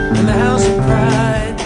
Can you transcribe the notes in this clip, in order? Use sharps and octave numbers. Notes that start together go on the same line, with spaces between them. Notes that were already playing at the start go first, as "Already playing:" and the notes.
Already playing: G3 G6
A2
G3
G3
C3
C3